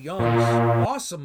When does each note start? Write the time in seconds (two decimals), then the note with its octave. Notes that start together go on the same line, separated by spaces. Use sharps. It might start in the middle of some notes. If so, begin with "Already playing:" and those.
0.19 A#2